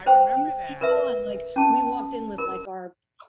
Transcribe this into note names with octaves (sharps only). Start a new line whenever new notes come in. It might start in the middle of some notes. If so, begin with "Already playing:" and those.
C5 G5
A#4 B4 E5
C#4 A5
A#4